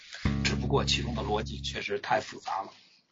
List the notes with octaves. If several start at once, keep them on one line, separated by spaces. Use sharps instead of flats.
C#2 A2